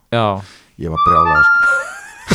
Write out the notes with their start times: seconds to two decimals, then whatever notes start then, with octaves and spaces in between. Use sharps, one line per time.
0.97 D6
1.06 D#6
1.16 D6
1.25 A5
1.35 F6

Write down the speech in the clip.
Já, Ég var brjálaði sko.